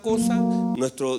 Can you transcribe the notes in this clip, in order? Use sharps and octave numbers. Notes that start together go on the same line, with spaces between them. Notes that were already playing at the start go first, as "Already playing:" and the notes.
A#3
A3
F#3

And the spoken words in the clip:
cosa, nuestro